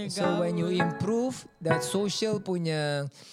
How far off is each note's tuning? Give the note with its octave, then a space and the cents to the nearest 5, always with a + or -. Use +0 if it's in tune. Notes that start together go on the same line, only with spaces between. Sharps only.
G#3 +40 D4 +0
A3 +0 C#4 +0 G#5 +0
F#4 +0 B4 +0 G#5 +0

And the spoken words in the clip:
So when you improve that social punya